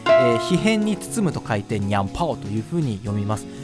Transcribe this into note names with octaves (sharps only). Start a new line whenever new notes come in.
F4 E5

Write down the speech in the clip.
えー、皮変に包むと書いて、ニャンパオというふうに読みます。